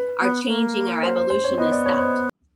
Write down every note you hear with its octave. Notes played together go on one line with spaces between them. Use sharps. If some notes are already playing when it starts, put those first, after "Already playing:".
Already playing: B4
B3
A#3
C5
C5
C5
C#5
C4
B3 D#5
D5
C#5
C5